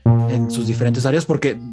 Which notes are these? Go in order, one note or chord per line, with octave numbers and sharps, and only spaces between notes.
A#2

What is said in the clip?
en sus diferentes áreas, porque